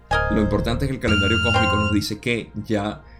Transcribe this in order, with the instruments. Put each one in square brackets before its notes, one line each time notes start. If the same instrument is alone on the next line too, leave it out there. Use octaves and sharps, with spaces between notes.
[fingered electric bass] D1 [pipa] A#4 D#5 G#5 [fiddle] C5
[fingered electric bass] F2 G#2 A3 [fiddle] F6
[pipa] C4 C5 C6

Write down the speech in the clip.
lo importante es que el calendario cósmico nos dice que ya